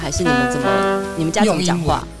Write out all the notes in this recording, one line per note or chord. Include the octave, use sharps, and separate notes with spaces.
B3
G3